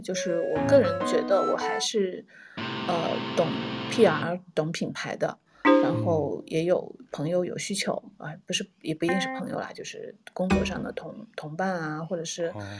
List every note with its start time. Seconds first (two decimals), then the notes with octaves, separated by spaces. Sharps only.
0.13 C#5
0.56 E2 C#3
0.84 E6
1.00 B3 D#4 C6
1.31 E6
1.61 A4 F#5 B5
2.58 A2 C3
5.65 D4 E4 G4 C5
9.09 C4
10.50 G1 D#2 G3 F#4 D6 D#7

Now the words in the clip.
就是我个人觉得我还是。呃，懂 PR，懂品牌的，然后也有朋友有需求啊、不是也不一定是朋友啦，就是工作上的同同伴啊，或者是